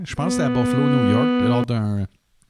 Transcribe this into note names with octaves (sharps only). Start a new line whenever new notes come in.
B3